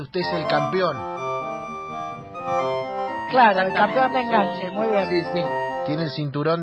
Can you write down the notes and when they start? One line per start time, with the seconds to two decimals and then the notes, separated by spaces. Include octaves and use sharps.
0.20 F2 A#5
0.32 C6
0.44 D3 A3 C6
0.57 D6
0.68 G2
0.92 F3 C4
1.16 C3 D6
1.40 D#3 A3
1.64 D#2
1.88 D#3 A#3
2.11 G2
2.34 F3 C4 D#6
2.47 D6
2.59 C3 C6
2.83 G3 C4
2.98 C6
3.06 A2 A#5
3.31 G3 A#3
3.54 D#2 A5
3.69 A5
3.78 D3 A#5
3.83 A3
3.90 C6
4.02 G2 A#5
4.25 D3 F3 A#3
4.50 C3
4.73 G3 C4
4.92 G5
4.98 F2 A5
5.22 D3 F3 C4
5.45 C3 A#5
5.69 F3 C4
5.93 C3